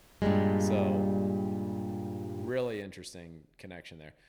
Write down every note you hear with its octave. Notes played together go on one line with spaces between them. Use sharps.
G2 A#2 C#3 G3 G#3